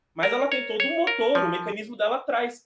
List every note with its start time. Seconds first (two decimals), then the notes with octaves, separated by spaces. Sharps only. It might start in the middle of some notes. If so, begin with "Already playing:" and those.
0.23 A#4
0.52 C#5
0.80 C#5
1.07 A#4
1.35 F3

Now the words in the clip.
Mas ela tem todo um motor, o mecanismo dela atrás.